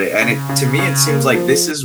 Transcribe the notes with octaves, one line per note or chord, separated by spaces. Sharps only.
C#3
C#3
C#3
A#3
F3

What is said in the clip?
it, and it to me it seems like this is